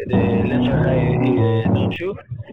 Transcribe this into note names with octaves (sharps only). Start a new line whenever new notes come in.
F#1 F2 A2 G3
F#1 B2
G#1 C#2 B2 D#3
B2 C#4
A2
F#2 A2 F3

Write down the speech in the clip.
de High y de No